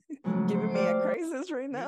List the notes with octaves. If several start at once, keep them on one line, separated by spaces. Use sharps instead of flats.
G#2 C#3 F3 F#3 G#3 A3
C5
G4 C5 D5 F6
A3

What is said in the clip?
giving me a crisis right now.